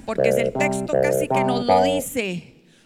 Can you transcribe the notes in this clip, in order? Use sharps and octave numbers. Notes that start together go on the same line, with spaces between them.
C2
C3 G3
C2
C3 G3
F#2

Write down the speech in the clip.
Porque es el texto casi que nos lo dice.